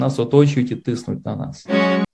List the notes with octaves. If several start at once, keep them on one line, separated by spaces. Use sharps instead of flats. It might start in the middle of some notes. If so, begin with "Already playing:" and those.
F#3 G#3 C#4 F#4 C#5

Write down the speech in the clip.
нас оточують і тиснуть на нас.